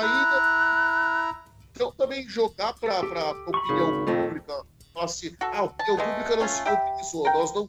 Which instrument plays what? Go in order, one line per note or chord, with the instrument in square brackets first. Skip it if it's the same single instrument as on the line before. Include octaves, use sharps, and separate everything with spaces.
[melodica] E4 A#5 [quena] F#6
[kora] A4
[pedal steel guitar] G4
B5 C#6
[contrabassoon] G#1 [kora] C#3
[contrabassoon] F2 [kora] A#2 D#3 A3
[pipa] F#4 A4
A5
G#3 A3 B3
A3 C#4 F4 G#5
G4 E5 G5 B5
A#4 G5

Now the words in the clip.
ainda. Então, também jogar para a opinião pública, falar assim: ah, a opinião pública não se mobilizou, nós não